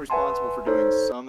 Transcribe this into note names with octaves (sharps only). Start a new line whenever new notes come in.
B4 E5 F#5 G#5 A5 C6
D#4 A4 C5 C#5